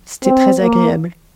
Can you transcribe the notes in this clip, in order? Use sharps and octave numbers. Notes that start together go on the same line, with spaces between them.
C4
A#3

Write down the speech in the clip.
C'était très agréable.